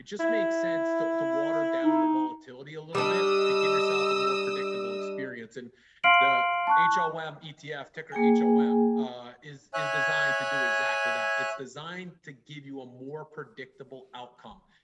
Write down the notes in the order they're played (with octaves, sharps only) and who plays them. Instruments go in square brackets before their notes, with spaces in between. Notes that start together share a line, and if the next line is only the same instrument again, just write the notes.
[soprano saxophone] E4
[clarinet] D#4
[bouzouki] G3 D4 [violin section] D#5 D#6 E6
[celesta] F5 C6 F6 C7 D7 F#7
A5 C#6 F#6
[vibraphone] A#3 G#4 G5 G#5
[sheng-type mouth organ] C#5 E5 G#5 F#6